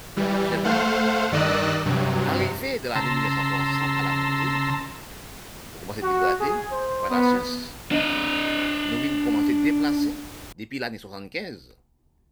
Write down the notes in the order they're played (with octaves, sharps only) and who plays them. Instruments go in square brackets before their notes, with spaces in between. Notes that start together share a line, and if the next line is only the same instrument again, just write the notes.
[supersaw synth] E3 G3
A3 C5 F5 F#5
G2 D#3 D5 D#5 E6 F#6
G2 C3 F#3
[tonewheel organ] C#3 A5 A#5 C6 E6
[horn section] F#4
G#4
C5
B3
[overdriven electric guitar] D4 D#5